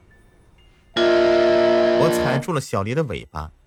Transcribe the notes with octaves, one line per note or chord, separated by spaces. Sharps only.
A#3 D4 F4 D#5 E5